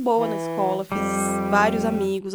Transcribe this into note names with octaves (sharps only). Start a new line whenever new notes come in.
E3
F2 G3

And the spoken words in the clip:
boa na escola. Fiz vários amigos,